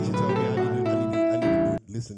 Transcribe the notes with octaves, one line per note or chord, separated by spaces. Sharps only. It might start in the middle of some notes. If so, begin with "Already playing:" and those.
Already playing: B1 A2 F#3 A3
B4
G4
A4
F#4
E4
E4
E2 C#3 G3 D4 E4